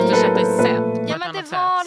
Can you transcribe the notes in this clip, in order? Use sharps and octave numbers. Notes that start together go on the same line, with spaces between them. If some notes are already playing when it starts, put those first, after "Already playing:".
Already playing: A2 F#3 A#3 A#4 C5
A4 B4
A4 B4
A#2 F3 A3 A4 B4